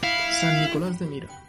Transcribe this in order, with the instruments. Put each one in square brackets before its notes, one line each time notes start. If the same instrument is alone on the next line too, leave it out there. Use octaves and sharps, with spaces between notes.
[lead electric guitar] E4 [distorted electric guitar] F5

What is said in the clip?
San Nicolás de Mira,